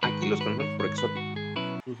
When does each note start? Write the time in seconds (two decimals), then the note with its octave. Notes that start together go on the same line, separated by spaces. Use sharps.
0.03 G#2 D#3 G#3 B4
0.22 F#4
0.41 B4
0.60 C#5
0.80 C#5
0.98 B4
1.17 F#4
1.36 G#4
1.56 B2 F#3 C#4 E4 B4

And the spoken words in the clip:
Aquí los conocemos por exóticos.